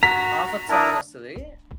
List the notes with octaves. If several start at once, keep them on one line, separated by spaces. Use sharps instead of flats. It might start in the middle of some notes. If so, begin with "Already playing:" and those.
F#4 A#5 B6
D4 E4 A#4 A5 D#6